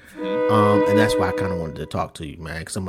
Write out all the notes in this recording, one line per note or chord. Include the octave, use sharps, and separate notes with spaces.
D#4 B4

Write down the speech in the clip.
Mm-hmm. Um, and that's why I kind of wanted to talk to you, man, because I'm